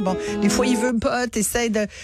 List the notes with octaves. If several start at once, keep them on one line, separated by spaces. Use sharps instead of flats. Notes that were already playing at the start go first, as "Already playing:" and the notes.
Already playing: G#4
E4
G#3
B3
A4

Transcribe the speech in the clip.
Bon, des fois il veut pas, t'essayes de